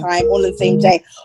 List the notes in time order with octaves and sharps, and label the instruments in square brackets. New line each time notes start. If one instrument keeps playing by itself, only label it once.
[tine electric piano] C2 [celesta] A#4
[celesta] G#4
[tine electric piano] C3 D#3 G#3 [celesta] A#4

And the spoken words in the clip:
time, all on the same day.